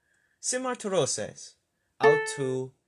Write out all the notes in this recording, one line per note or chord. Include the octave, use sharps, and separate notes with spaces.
A4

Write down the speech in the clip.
Sim martiroses. Autu